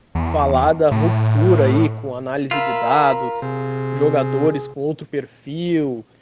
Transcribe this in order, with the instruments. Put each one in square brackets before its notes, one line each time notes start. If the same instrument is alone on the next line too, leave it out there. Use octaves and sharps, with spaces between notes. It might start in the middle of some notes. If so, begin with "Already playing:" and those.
[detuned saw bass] E2
A2
[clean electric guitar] F4 [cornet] A#4 [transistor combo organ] E5 B5
[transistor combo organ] C3 [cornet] G#4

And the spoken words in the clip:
falada ruptura aí com análise de dados, jogadores com outro perfil